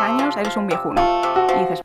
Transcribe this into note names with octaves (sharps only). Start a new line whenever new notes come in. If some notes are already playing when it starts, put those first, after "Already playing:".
Already playing: C3 A3
F3
F3
C3
A3 F4
C3
F#4
F3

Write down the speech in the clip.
años, eres un viejuno. Y dices,